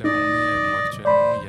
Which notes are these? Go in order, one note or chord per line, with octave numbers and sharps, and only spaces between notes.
D#4 D5 D#5
C5 D5 B5